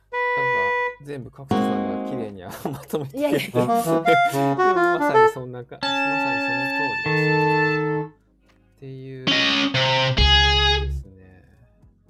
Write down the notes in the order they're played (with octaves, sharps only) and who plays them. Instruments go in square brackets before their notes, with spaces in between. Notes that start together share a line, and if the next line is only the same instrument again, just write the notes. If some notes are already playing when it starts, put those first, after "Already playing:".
[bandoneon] B4
[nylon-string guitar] G#3 A#3 C4 D#4 F#4
[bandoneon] B2
A#3
E3
F5
C#3
F#4
F4
D4
A4
[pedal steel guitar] C#4 [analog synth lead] A5
[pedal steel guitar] D#3 [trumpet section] A4
[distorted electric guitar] C#4 D#5
C3
[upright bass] C#2 [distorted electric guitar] G#4